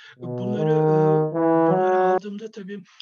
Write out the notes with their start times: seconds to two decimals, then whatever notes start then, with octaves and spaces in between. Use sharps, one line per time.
0.19 B2
0.57 D#3
1.32 E3
1.70 F#3